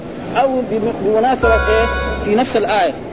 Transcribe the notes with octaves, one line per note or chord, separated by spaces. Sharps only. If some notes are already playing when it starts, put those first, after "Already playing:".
C2 B4 C#5 F#5 B5 F6